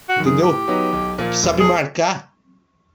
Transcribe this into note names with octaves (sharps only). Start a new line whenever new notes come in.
F#4
F#2 D#3
G#4
A2 G4
F#3 B3 D#4
B1
A#2 F3 A#3
E1
G#4